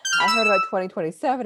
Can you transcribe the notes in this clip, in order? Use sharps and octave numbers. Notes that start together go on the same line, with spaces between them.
G6
F6
B5
E6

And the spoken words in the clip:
I heard about 2027.